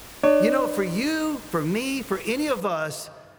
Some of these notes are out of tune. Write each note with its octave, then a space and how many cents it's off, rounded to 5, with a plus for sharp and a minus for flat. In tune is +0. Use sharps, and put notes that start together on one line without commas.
D4 +40 C#5 +25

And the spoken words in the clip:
You know, for you, for me, for any of us